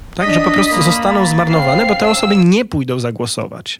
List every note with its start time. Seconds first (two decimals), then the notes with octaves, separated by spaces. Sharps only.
0.21 D4 D#5 D#6 B6
0.68 A#3 B5
1.07 A6
1.48 C4 F5 C7
2.04 E6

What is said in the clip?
tak, że po prostu zostaną zmarnowane, bo te osoby nie pójdą zagłosować.